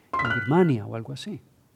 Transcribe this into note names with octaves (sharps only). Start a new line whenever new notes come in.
C6
B6
F6
F#6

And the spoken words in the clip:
en Birmania o algo así.